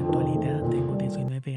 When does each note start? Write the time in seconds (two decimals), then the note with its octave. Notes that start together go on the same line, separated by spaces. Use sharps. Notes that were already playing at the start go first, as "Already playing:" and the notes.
Already playing: F2 D3
0.09 D#3
0.36 A3
0.62 A#2
0.88 G3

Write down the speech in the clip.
actualidad tengo 19